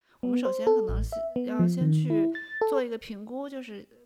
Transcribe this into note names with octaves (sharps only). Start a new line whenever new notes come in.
B3
C5
A4
A1
E5
B3
F3
D#3
E4
A6
A4